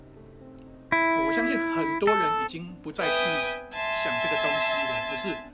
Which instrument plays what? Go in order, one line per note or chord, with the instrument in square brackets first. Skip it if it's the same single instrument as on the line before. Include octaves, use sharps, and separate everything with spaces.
[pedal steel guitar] E4
A4
[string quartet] B4 E5 G5 G#5 D#6
E5 G#5 A5 C6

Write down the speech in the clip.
我相信很多人已经不再去想这个东西了，而是